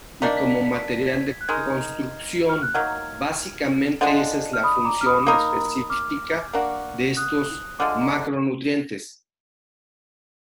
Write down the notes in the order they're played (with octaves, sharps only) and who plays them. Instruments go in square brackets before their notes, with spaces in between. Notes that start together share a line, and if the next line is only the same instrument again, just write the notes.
[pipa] D#3 A#3 D4 [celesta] B6
[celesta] B6
B6
B6
B6
B6
G#6 B6
F#6
[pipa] D#3 G#3 D#4 [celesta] F6 G#6
[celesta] F6
F#6
[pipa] D#3 F#3 A#3 [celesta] F6 G#6
[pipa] D3 F3 G#3 D4
[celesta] F6
B5 D#6
A#5 D6
F6
B5 D#6
D6
[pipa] A#3 D#4 A#4 [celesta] B5 D#6
[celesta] D6 F6
[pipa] A#3 D4 F#4
[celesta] D#6 F#6
[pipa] D3 F3 G#3 [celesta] D6 F6
[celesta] A#5 D6